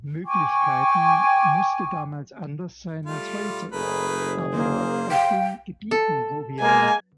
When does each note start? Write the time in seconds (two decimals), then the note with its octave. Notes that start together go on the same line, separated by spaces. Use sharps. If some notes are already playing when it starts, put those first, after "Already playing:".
0.25 G5 G#5 C#6 D6
3.05 G3 A3 F4
3.72 F#1 A3 G#4 A#4 B4
4.54 A#3 C5
5.11 F5 G5
5.91 A4
6.60 G#3 A#3 G#5